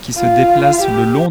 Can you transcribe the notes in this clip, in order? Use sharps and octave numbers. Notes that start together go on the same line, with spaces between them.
F4
G4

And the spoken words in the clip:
qui se déplace le long